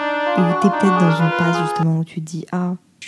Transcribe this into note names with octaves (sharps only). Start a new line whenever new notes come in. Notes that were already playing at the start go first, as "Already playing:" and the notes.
Already playing: D4 D#4
F4
G#4
F#4
F4
D4 D#4
F#4
G#4
A#4
F4 B4
B4
A#4
G#4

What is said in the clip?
et où tu es peut-être dans une passe justement où tu te dis ah, je